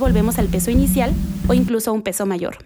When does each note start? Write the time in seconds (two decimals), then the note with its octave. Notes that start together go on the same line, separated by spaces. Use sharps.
0.06 F3
0.40 F3
0.75 F#3
1.09 G3
1.44 F#3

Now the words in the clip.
volvemos al peso inicial o incluso un peso mayor.